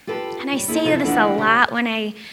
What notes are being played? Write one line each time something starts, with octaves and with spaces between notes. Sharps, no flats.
F4 G4 A4 B4
G3 C#5
E4 G#4 A4 C5
C3 F3 E4 F4 A4
D2 D3 E3 F#5
C#3 G4